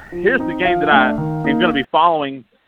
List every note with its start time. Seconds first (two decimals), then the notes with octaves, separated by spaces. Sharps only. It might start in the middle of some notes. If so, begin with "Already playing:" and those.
0.12 F3
0.39 C4 D#4
0.64 F3 F5
0.92 A3 D4
1.18 D#3
1.44 A#3 D#4